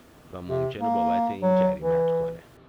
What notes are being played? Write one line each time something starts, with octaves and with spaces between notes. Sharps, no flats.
C3
A#3
F#3
E3